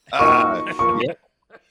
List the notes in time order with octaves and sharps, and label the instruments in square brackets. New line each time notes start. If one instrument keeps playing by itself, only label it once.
[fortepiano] F3 A#3 D#4 F#4 [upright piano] C#6
[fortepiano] F3 A#3 F4 [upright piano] C#6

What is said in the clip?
Ah, yeah.